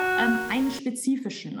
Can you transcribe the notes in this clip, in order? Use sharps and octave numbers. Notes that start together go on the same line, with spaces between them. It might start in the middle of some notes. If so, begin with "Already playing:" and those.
Already playing: F#4
A#3
F#3